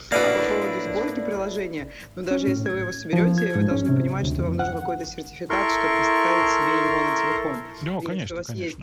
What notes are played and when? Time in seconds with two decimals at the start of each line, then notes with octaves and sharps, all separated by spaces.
0.12 A2 A#3 D4 E4 F#4 B4 D5 F5
2.31 C#4
2.47 A2
2.66 G#6
3.13 F3
3.38 G#6
3.55 G#2
3.71 C#4
3.89 C3
4.23 D2
4.38 F2
4.59 F#5
5.50 E4 A4 A#4 A#5 C6 C#6